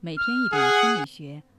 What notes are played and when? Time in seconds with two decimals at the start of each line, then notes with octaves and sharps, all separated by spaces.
0.17 F6
0.52 G#4 F#5